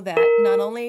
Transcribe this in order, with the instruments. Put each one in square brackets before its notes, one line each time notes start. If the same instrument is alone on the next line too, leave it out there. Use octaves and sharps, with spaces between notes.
[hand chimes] A#4